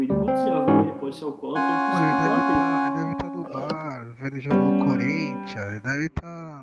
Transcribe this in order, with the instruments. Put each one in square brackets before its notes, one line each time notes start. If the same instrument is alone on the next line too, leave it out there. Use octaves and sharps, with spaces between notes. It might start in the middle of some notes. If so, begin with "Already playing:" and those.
[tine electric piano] D2 G3
C4
G#2 E3 C#4 D#4 F#4
[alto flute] C#4 [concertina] F4 F#5 G#5
[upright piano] G3 [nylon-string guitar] B3 C#4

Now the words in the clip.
Ele pode ser avô, ele pode ser alcoólatra e ele psicopata. deve tá, ele deve estar no bar, vendo o jogo do Corinthians, ele deve estar